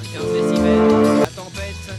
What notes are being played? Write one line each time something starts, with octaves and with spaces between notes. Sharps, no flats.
D3 F3 A3 D4